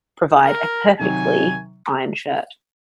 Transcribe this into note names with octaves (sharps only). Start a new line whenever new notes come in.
A#4
C3 D#3 F#3 G#5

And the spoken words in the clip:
provide a perfectly ironed shirt.